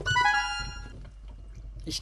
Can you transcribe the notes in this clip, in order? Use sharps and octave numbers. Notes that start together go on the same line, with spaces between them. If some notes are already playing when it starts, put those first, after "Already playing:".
F#6
B5
G#5
F6